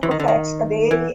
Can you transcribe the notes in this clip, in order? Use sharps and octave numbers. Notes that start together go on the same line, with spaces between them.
E3
D#3
D3
D#3
E3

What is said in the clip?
profética dele.